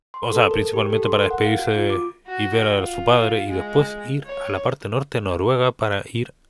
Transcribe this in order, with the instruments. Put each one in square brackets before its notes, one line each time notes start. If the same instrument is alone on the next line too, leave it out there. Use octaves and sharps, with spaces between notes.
[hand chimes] C6
A4
A#4
G4
A4
C6
A#4
F#5
F5
F#4
F4
D6
[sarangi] F#4
F4
G#3
C#5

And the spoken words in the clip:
o sea, principalmente para despedirse y ver a su padre, y después ir a la parte norte de Noruega para ir